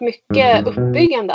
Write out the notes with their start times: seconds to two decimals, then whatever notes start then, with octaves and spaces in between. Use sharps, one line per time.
0.31 G#2
0.53 G#2
0.77 B2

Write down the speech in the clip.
mycket uppbyggande